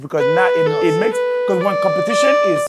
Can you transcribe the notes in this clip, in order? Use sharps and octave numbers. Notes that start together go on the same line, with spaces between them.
B4
A4
B4
D5
D5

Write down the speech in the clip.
because now it, it makes because when competition is